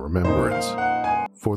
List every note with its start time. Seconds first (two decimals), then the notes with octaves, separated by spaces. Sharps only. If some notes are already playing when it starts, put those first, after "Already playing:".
0.24 A#2 F3 A#3 D#4 C5
0.51 F5
0.78 F#5
1.04 G#5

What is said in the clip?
remembrance for